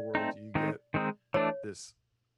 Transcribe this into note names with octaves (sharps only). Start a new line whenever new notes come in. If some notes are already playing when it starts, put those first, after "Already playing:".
Already playing: D5
A3 C4 D#4
D#3 G#3 C4 D#4
D#3 G#3 C4 D#4
E3 A3 D4 C#5